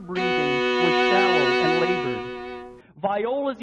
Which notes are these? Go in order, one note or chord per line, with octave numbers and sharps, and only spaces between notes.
B3 F#4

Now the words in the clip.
breathing was shallow and labored, Viola's